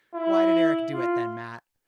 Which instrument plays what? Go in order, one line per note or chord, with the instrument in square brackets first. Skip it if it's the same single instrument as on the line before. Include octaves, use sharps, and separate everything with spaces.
[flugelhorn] E4
F4